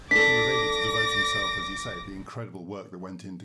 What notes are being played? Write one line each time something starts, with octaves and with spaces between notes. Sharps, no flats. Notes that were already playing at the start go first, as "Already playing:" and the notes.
D4 A4 D6 A#6 B6